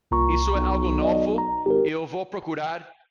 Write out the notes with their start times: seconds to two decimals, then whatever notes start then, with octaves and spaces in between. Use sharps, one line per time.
0.11 C2 A#2 A#5 C#6
0.55 B1
1.02 D5 D#5
1.38 A#5
1.66 G#1 G4 A#4